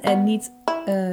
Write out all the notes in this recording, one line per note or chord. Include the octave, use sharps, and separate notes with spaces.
B3
E4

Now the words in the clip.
en niet eh